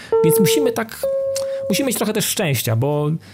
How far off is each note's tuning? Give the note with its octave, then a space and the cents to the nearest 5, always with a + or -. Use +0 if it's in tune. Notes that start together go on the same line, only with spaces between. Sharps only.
A4 +40
C#5 -35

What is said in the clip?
więc musimy tak, musimy mieć trochę też szczęścia, bo